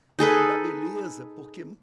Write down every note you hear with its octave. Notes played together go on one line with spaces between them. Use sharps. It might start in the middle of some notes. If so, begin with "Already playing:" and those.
D#4 G#4 A4 B4